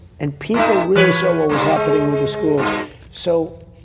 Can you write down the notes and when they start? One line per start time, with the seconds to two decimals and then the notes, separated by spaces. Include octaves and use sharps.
0.54 A2 A3 D#4
0.95 E3 B4 C#5
1.49 G2 G3 A#3
1.76 G#3
2.57 G2 B2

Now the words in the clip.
And people really saw what was happening with the schools. So